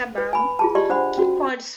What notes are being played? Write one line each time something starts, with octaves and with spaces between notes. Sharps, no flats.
B4
G#5 B5
F4 G#4 A5
G4 D5 D#5 C6
D4 C5 F#5 B5
C#4 F#4